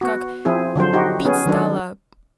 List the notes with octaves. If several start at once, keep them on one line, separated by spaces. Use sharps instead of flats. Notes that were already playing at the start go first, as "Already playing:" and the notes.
B3 F#4
F3 C4 E4 G#4
D3 F3 F#3 C5
D#4 F#4 G4
B3 C#4 G#4
D#3 F#3 D4 A4